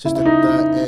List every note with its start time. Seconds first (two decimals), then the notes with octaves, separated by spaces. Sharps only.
0.05 C#3 E4
0.15 E4
0.25 D#4